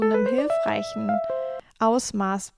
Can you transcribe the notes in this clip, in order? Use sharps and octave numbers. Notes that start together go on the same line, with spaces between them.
A4
B4
C5
D5
E5
F5
E5
C5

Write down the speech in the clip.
einem hilfreichen Ausmaß